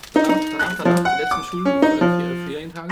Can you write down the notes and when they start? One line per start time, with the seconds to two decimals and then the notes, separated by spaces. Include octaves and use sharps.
0.16 D#4
0.29 D#4
0.59 F#6
0.85 F3
1.05 F#5
1.31 D6
1.65 C#4
1.82 D#4
2.01 F3